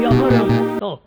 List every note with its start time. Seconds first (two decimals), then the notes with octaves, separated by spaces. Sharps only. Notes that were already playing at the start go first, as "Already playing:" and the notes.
Already playing: A#3 D#4 G4
0.11 B2
0.30 A#2
0.49 A#2